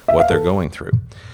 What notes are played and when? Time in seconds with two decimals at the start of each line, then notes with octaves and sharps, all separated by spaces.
0.08 E5
0.19 F5
0.30 A4